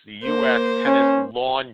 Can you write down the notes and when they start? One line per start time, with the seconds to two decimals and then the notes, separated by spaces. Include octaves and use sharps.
0.24 A#3 C5
0.86 C#4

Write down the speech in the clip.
the U.S. Tennis Lawn